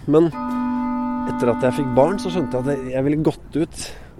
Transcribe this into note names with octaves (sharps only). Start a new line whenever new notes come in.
B3 D4 D#6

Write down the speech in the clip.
Men etter at jeg fikk barn, så skjønte jeg at jeg ville gått ut